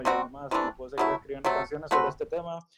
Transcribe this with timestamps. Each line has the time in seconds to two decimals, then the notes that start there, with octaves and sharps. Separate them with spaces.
0.05 C3 G3 C4 F#4
0.51 C3 E3 A3 D4
0.98 B2 F#3 A3 E4
1.45 C3 F#3 A3
1.91 A3 C4 F#4 B4